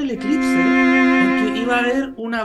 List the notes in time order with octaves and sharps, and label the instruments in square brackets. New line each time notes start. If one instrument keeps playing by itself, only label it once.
[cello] C4 F4